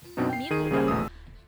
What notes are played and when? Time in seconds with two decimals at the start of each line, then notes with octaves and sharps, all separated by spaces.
0.17 F#2 B2 C4 D4 D#4
0.29 G5 C7
0.51 D#3 G#4 D#7
0.71 C#3 G3 A#3 C#4 G#4 C5
0.87 A#1 E2 B2 A3 D#6 E6